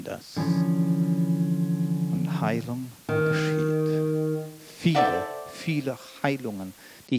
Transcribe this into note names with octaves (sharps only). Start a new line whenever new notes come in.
D3 E3 F3 C#4
D#3
A4 A#4 C5 D5 E5 F#5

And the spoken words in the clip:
das. Und Heilung geschieht. Viele viele Heilungen, die